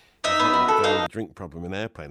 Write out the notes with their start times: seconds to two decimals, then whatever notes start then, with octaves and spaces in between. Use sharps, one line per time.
0.24 D#4 E5
0.39 B3
0.53 F#4
0.68 A4
0.84 D#4 F5